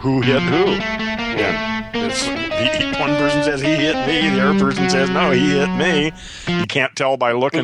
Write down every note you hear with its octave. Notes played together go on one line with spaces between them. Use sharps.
B2
F3
F#3
G3
A3
A3
A#3
A3
A#3
C4
C#4
E4
D#4
D#4
C#4
C#4
D4
D#4
D#4
C4
B3
G3
F#3
F3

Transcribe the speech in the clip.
Who hit who? Yeah. Mm. It's he, one person says he hit me, the other person says no, he hit me. You can't tell by looking.